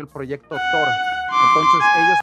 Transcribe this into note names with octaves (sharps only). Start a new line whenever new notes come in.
F#5
C6 D6
G#5